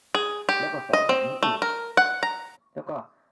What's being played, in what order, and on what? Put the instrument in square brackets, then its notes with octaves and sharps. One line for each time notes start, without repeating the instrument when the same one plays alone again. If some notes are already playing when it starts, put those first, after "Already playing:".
[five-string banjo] G#4
G4
D#5
C4
A3
A#4
F#5
A#5